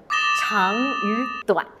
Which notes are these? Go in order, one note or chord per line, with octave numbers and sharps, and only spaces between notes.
D6 D#6 A6 A#6 E7 G7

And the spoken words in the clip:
长与短